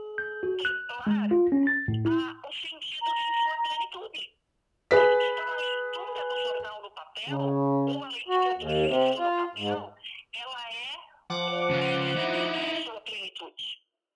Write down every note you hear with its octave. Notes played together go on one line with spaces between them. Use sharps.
G6
F#4
F#6
G#3
F4
C#4
A6
A2
E4
A#5
G#4 B4 B6
C#3
F#4
D#2
C3
F4
G#2
F3 F#5 D6
C#3 F4
D#4 E4